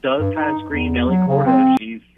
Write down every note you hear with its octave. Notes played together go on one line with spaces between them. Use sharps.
G2
D#4
E2
F#3
C#3
C4